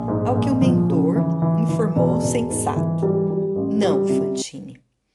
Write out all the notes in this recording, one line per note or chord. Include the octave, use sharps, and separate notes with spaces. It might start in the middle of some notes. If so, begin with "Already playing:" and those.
Already playing: A#1
G#2
A#1
F3
C#3
E3
E3
E3
E1
E1
G#2
E3
G3
G3
A1
G3
C3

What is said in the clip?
ao que o mentor informou sensato. Não, Fantine.